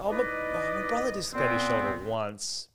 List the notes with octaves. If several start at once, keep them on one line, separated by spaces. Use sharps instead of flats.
D#4 E4 B4 D5 D#5
A#2 B3 C4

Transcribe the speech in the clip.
Oh, my, oh, my brother dislocated his shoulder once,